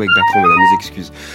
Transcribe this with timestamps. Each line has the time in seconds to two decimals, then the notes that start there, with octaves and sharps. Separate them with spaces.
0.09 F6
0.20 A#5
0.32 G5
0.44 D#6
0.56 A#5